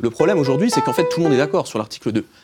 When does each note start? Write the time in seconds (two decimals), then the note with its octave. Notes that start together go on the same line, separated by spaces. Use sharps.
0.20 B4
0.46 B4
0.72 A4
0.97 B4
1.25 G4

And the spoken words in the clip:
Le problème aujourd'hui, c'est qu'en fait, tout le monde est d'accord sur l'article 2.